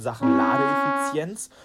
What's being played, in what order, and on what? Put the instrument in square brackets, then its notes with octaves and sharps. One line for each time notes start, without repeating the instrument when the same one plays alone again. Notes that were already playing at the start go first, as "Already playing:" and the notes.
[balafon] C4 E4 [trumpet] C#4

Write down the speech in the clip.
Sachen Ladeeffizienz.